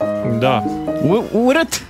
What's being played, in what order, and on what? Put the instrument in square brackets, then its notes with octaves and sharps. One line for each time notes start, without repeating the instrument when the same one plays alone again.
[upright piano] G#2 D#5
G#3
G#3 F#5
D#3
D#3 D#5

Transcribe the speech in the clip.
Da, U- urât!